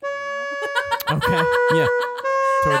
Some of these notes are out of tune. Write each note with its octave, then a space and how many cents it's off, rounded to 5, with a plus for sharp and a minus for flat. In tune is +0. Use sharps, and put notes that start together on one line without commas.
C#5 +30
B4 -20
C#5 -45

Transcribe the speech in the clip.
cameo. Okay, yeah. Toward That